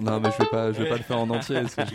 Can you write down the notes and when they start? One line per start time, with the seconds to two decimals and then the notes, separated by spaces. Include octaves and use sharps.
0.08 D3
0.24 C#5 G5
0.40 G#4 A4